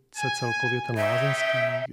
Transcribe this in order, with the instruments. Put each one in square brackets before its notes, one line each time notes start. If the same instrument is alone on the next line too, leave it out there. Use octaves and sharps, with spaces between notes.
[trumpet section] G#5
[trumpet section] C#4 D#4 G5 [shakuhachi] E5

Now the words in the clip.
se celkově ten lázeňský